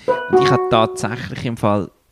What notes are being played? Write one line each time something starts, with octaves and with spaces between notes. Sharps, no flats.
B4
F#4